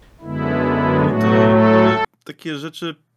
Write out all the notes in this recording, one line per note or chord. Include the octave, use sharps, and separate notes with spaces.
F#2 D3 G#3 B3 E4
A2 F#3 A3 F#4
A4